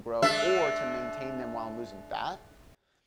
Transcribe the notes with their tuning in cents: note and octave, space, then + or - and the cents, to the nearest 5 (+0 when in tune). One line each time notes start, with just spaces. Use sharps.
G#3 +45 D4 +0 E5 +0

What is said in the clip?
growth or to maintain them while I'm losing fat,